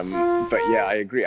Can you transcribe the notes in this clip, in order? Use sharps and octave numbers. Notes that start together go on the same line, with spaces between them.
F4
A#4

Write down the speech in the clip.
Um, but yeah, I agree.